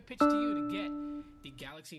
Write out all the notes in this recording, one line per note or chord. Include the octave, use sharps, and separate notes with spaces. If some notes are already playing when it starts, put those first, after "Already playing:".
D4 E6